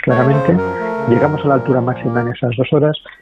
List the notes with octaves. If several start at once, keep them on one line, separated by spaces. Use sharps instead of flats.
A3 C#5
C#3
C5
F#2
A#4
F3
A3
C#3
F#2
F3
A#2
F3
A#2
A#3
A#4